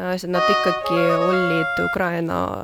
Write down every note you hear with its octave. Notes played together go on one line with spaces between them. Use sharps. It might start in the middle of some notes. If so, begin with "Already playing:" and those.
F#4 D#5
G#4 C#5
F5
D#5
D#5
F5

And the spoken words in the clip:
nad ikkagi olid Ukraina